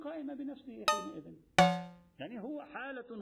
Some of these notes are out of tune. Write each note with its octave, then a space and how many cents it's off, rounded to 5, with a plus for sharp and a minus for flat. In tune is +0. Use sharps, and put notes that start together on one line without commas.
D5 +45 A5 +0 D#6 +0
F3 +0 C#5 +35 F#5 -20